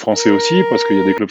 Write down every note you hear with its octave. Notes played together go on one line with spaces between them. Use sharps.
A#4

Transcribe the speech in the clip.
français aussi, parce qu'il y a des clubs